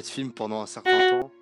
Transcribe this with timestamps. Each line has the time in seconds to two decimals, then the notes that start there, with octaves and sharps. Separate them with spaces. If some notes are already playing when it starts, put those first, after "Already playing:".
0.86 F#4